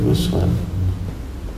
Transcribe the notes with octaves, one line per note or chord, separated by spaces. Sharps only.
D#3
F3
F3
F#2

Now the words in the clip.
Goswami.